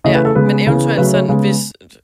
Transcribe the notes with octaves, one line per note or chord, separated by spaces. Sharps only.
C#3 E3 A3 D#5
B4
A4
C#3 G#3 B3 B4
C#3 E3 B3
C#3 F#3 A3 B4
C#5
C#3 G#3 B3